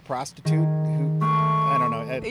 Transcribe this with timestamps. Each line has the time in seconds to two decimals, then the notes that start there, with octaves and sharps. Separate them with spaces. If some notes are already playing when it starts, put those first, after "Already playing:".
0.45 D#3 G#4
1.21 A3 C#6